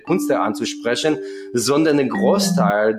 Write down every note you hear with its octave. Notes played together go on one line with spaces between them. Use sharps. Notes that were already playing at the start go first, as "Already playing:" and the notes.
D4
G4
G3
F3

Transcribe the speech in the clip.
Künstler anzusprechen, sondern ein Großteil